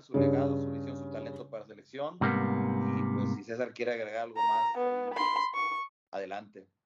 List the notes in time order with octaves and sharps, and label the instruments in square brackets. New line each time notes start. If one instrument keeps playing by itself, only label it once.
[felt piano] G2 C#3
[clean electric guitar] G#2 C3 G3 A#3 B3
[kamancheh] A#5
B3
B5 C6
C#6